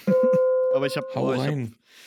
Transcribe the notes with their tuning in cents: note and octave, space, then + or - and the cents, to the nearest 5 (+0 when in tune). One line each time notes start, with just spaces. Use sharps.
C5 -30
C5 +5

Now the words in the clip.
Aber ich habe hau ich hab, rein.